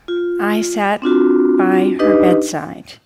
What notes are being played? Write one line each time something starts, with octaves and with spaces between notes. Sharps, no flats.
F4
C4 D4 F4 F#4
D4 D#4 G4 B4 D#5